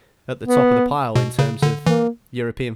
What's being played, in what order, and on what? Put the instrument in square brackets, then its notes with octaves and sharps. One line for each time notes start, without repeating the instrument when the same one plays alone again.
[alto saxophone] B3
[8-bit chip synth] B2
C#3
D3
[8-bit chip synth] E3 [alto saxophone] A#3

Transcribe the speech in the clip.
at the top of the pile in terms of European